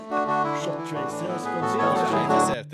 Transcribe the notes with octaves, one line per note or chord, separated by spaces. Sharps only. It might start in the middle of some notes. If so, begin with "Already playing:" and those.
Already playing: A3
D4 F#4
D3 D4 F#4
E4
E3 D4
E4
A2 D4 F#4
D4
B3 E4
G#4 B4
A2 F#4 A4
A4 C#5
F#3 F#4 A4
E4 G#4
A2 D4 F#4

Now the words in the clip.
Shot tracer og skal, Vi Du er avslutter- interessert